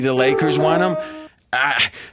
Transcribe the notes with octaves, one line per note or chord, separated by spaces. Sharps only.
G4
A4
F#4
F#4
D#4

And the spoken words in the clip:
the Lakers want him. uh,